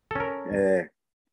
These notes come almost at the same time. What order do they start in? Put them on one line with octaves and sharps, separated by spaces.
A4 C#4 A#4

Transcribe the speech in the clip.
é,